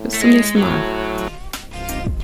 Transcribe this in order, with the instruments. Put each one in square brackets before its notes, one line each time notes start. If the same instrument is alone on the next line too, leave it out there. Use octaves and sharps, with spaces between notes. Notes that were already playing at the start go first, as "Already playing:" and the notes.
Already playing: [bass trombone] A2
[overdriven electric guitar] A3
G#3
[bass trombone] A2 [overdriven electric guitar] F#3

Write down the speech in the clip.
Bis zum nächsten Mal.